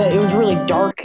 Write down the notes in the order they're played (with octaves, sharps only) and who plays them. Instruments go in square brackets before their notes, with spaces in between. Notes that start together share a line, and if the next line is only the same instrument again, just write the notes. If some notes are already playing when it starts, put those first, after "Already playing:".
Already playing: [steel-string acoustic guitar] E3 G3 C4
D5
G5
F5
D5
E4